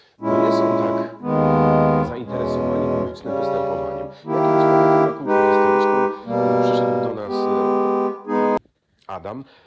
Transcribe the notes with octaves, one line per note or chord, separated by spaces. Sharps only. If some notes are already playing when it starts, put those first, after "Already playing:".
A#2 G#3 C#4 E4
D#2 D#3 G#3 B3
E2 B2 G#3 C#4
C#3 G3 C#4
D#3 A#3 E4 G4
G#3 D#4 G4 B4
B2 G3 A#3
G#3 B3 G4
G#3 B3 D#4 G#4